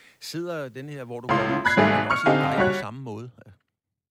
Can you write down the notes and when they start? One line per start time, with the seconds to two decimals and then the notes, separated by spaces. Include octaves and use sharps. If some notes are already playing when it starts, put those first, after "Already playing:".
1.29 C#2 A2 F5 C6
1.65 B5 F#6 G#6 C7
1.77 G#1 G#2 G3 A3 G#4 G#5
2.10 C#6 F6 C#7
2.26 D3 C4 D#4 G4 F5 G#5
2.57 G3 F#4 C#5 F#6